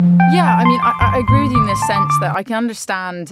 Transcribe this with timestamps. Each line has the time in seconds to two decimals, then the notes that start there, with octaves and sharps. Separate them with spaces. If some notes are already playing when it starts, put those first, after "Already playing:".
Already playing: F3
0.20 G5
0.48 A5
0.65 C6
0.83 D6
1.01 G2 C6
1.28 A2 C6
1.55 D3 D6
1.69 C6
1.82 A5
1.96 D6
2.10 D6